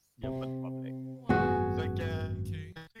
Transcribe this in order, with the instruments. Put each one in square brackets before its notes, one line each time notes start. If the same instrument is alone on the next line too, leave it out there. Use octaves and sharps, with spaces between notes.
[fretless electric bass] C3
[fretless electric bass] G#1 F#2 B3 [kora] F#4 G#4